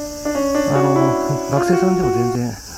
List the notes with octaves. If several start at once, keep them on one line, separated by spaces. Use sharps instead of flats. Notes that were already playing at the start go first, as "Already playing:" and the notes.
Already playing: D4
D4
C#4
D4
F#4
E4
F4
F#4
F#4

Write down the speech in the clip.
あの、学生さんでも全然、